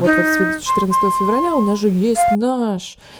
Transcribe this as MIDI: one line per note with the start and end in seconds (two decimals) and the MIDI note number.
0.05 0.54 63
0.67 0.83 84
0.90 1.73 84
2.16 2.33 77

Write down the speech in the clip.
вот, вот 14 февраля, у нас же есть наш